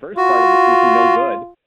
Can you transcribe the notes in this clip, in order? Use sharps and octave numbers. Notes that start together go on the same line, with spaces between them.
F4 F#4